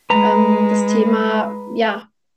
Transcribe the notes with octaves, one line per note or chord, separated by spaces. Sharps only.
G#3 B4 A#5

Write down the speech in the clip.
ähm, das Thema ja,